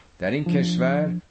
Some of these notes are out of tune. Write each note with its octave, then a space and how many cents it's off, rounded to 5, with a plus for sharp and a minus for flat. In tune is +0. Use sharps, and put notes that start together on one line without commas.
F3 +0 D4 +10